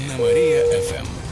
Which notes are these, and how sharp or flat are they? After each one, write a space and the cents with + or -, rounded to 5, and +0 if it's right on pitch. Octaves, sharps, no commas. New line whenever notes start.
A#4 +35